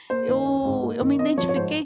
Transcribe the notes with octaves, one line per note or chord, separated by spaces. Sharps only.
A#3 C5
D#3
C#4
G#2
A#3
D#3
C4 D#5
F3 C#5
C#5
G#2 C5